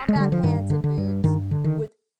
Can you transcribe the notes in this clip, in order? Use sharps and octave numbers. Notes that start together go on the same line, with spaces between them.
G#3
D3 G3
F3
G2 D#3
D3
D3
G2
G2 D#3
D3
D#3